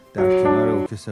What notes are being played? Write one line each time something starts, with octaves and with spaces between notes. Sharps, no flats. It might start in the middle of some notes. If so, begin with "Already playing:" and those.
F#3
D4